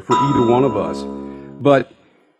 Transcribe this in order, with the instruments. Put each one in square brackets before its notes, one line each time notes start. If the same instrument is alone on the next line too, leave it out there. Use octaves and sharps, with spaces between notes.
[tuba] C#2 [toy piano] B5 D#6 E6